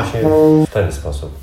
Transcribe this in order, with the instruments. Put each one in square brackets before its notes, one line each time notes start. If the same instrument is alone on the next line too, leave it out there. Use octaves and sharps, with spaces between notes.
[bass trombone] D#3